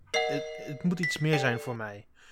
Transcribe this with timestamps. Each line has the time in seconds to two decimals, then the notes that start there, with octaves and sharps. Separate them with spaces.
0.14 A#4 D#5 F#5 C7
1.03 B6
1.33 A4 D5 G5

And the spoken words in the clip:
Het, het moet iets meer zijn voor mij.